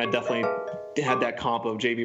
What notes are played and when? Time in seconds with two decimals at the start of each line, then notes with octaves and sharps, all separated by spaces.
0.05 G4
0.26 A#4 D#5 E5 C6
0.43 G#4 B4 E5 F5 G#5 A5
0.68 D#5
1.08 G4 C6 D6